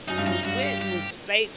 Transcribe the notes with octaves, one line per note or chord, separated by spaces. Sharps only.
F#2 D#4
G2
F#2 D#4
G2 F#4
G4
G4